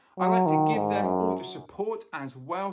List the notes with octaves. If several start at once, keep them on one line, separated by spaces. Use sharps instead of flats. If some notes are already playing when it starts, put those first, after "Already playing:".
F#3
D#3
G#2
F#2